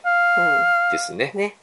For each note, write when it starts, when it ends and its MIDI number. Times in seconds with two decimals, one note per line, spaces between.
0.06 1.13 77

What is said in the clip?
うんですね。ね。